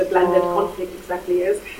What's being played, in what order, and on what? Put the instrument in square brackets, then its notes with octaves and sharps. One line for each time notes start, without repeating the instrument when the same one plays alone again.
[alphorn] F3